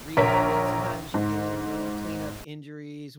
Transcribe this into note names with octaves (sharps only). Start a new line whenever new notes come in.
A#1 A#4 C#5 B6
G#2